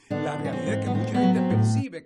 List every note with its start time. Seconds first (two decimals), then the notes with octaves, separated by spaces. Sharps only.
0.10 D3 B3 D4
0.39 E3
0.45 C#4
0.53 C4
0.66 G#2
0.86 B3
0.94 A2 C4
1.14 B3
1.23 F#3
1.36 C4
1.50 A2